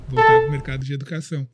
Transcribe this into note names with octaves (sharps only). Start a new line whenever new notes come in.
A4